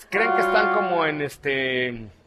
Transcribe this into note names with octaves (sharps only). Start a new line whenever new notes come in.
G3 F4 F#4 C#5 F#5